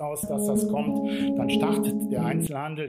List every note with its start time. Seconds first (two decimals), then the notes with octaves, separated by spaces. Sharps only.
0.23 G#3
0.55 A3
0.88 C#4
1.21 C#4
1.42 G#3
1.53 A3
2.17 E3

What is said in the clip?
aus, dass das kommt, dann startet der Einzelhandel,